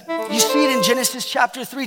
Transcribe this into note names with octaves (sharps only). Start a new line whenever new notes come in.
E4
A3
D4
A4
C5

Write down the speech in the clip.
you see it in Genesis chapter 3.